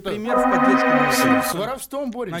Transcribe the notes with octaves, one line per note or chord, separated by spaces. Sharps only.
B3 C4 D#5